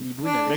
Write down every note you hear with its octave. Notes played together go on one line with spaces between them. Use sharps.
D4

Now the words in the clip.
Danny Boone avec.